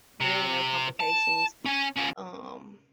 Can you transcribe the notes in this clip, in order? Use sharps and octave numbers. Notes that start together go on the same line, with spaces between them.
C3
A5
C#4 G#5
F3 C#4